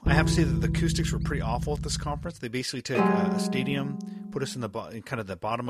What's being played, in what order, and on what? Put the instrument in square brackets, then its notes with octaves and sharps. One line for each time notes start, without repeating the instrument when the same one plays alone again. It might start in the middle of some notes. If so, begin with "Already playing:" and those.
[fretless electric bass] G#1 C#2 E3
[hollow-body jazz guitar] F#3 G#3 A3 G4 D5 D#5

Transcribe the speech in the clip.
I have to say that the acoustics were pretty awful at this conference. They basically took a, a stadium, put us in the in kind of the bottom